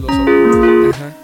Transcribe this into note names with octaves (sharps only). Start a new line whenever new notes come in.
C#4 A#5
F4 G#4
A#3
F4 G#4